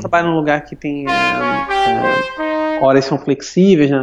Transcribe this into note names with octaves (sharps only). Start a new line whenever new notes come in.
F4
C#4
G4
C5
D#4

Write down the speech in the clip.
trabalho num lugar que tem é, é, horas são flexíveis, né?